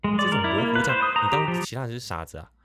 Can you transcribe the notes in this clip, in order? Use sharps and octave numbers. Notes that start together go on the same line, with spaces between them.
G#3
D5
A#4
E4
A#3
B4
C5
D#6
A#5
G4
F3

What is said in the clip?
这种模糊样你当其他人是傻子啊？